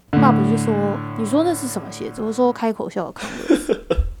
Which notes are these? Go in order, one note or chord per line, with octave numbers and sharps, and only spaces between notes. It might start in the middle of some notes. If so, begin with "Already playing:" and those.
A2 D3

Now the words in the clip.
爸爸就说，你说那是什么鞋子？我说开口笑的 Converse，